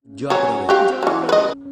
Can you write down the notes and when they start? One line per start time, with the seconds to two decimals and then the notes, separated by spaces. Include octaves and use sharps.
0.30 F#3 C#4
0.69 F#4 G4 F5
1.03 E3 F#3
1.29 B4 D#5